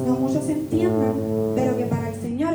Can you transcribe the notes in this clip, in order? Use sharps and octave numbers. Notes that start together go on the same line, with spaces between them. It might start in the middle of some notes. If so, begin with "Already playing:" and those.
Already playing: C3
A2
A2